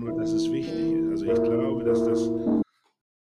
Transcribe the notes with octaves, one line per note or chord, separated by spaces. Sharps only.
E3 A#3 E4
E3 A#3 E4
A#2 A#3 E4 A#4
A#2 A#3 E4 A#4
C#3 G#3 D#4